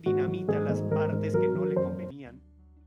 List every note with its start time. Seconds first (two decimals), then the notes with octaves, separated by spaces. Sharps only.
0.06 G#2 F#4
0.27 F#3
0.48 G#2 G#4
0.69 G#2
0.91 G#2 A#4
1.12 G#2
1.33 F#3 A#4
1.55 F#3
1.76 F#2 C5